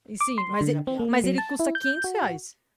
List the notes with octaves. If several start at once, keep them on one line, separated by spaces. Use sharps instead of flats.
D6
C6
D3
C4
A#3
F#3
A5
E4
G6
F#4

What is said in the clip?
E sim, Pra mas, ele- mas ele custa 500 reais.